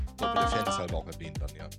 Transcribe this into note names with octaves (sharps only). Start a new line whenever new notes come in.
A#3
A#3
A#3
G3